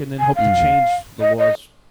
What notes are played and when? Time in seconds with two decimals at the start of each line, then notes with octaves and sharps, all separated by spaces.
0.19 G#5
0.36 F5
1.21 D#5
1.39 D#5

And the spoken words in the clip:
and then hope Mhm. to change the laws